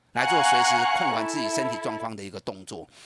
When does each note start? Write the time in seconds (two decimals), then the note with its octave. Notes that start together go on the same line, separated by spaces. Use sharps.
0.20 F5 F#5 G#5 A#5 C#6 F#6
1.14 E4 A4